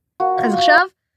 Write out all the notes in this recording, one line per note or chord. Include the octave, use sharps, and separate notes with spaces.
A#3 F#4
F4